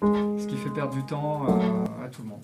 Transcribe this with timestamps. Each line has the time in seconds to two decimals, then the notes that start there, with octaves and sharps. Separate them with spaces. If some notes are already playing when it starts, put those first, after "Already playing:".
0.02 G#3
1.48 F#3 A3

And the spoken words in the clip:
ce qui fait perdre du temps euh, à tout le monde.